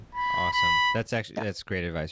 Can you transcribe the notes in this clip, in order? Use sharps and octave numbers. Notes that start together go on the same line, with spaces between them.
B5
B5